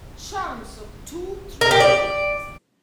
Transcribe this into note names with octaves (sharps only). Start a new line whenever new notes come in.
A#4
G4
D5